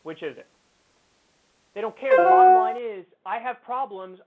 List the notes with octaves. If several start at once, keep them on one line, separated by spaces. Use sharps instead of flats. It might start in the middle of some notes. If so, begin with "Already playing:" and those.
C5
F4
F#4